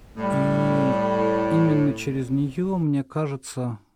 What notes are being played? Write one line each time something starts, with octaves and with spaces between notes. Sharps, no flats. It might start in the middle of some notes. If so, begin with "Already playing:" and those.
A2 G3